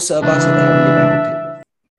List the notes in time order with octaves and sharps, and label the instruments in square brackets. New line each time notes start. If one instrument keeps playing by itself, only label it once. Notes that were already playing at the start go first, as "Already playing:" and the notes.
[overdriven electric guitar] C2 C#3 [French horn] E3 [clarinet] D4 [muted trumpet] E5